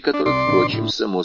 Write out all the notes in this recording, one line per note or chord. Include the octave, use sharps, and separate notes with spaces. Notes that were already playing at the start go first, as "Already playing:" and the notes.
D4
C2 D5 C6
A1 B2 D3
A2 D4